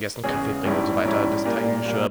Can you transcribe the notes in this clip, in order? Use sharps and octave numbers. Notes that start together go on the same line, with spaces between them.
E2 C#3 G#3 C#4 G#4
A#1 G#2 G3 C#4 E4
A#1 G#2 G3 C#4 E4
A#2 G3 A#3
A#2 G3 A#3